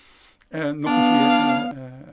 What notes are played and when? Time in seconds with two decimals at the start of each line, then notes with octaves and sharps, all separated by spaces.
0.86 B3 D4 F5